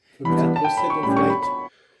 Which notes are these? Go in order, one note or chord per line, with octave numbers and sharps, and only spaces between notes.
E3 G3 B3 D4 B5
A5
G5
B5
C#6
A2 G3 C#4 G4 B5
C#6
B5
B5